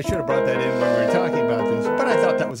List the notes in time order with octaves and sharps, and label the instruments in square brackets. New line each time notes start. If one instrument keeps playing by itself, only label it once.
[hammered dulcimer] E4
[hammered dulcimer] G#3 [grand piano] A#4 C5
[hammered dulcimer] B3 [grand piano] A#4 C5
[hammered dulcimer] G#3 [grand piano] C5 D5
[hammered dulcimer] D#3 [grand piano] A#4
[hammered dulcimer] E4 [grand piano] A#4
[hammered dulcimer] G#3 [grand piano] A#4
[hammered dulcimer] D#3 [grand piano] A4 B4
[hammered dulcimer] D#3 [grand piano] A#4 C5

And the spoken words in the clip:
should have brought that in when we were talking about this, but I thought that was